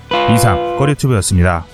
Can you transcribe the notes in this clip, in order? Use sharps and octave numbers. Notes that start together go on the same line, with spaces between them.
F4 B4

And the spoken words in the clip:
이상 꺼리튜브였습니다.